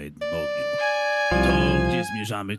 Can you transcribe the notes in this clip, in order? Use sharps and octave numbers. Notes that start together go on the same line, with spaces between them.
D5
G#5 G#6
C2 F3